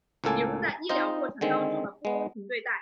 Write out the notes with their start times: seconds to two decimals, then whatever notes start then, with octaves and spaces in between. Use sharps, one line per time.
0.24 C#2 A2 A#3 A4 G#5
0.89 C4 D#4 F4 C5 D#5
1.41 D3 D#3 G#3 C4
2.05 G#3 B3